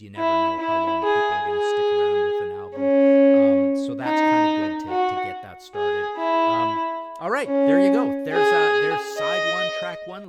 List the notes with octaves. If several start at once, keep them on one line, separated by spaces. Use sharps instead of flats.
E4
E4
G#4
G#4
C#4
D#4
F#4
G#4
E4
C#4
G#4
D#5